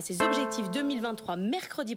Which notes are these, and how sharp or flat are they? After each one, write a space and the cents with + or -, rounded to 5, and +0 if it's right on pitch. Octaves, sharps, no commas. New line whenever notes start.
A3 +0 C5 +0